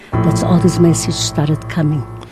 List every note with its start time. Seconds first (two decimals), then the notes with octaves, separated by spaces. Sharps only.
0.13 A#1 A2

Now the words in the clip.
That's all this message started coming.